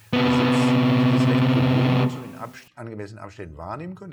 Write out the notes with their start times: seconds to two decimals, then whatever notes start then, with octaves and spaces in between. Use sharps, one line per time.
0.13 C3 B3